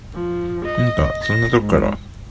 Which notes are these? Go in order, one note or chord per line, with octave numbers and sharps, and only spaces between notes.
F3
D#5
A#6
G#2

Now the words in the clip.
なんかそんなとこから